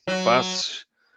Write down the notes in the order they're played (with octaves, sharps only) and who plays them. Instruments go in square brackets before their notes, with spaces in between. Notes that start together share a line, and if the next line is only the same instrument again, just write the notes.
[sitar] F#3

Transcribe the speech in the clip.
passes,